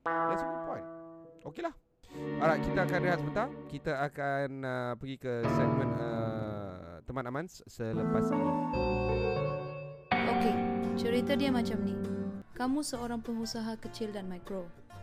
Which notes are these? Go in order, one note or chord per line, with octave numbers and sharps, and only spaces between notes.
E3
D2 D3 C#4 D4 F#4 A#4
D#2 A#2 C#3 E4 D5 D#5
E3 A3 B3
D4 C#5 A5 A#5
B1 A#2 G3 F#4 C5
A4 A#4
D3 C#5
G2 F#3 G3 A#3 C4 F#5